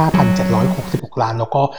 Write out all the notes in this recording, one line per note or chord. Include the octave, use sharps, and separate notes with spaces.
F#3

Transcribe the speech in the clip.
5,766 ล้าน แล้วก็